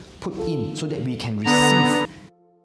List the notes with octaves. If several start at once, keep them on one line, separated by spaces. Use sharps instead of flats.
D3 B3 A#5